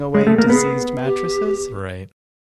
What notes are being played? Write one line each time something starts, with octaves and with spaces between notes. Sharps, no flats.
G#3
A3
A#3
B3 G#4
G4